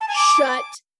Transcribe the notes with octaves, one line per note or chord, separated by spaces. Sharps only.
A5
G#5
D6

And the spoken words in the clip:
Shut